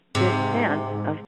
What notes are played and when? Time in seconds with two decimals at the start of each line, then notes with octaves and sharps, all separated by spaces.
0.15 G#2 C3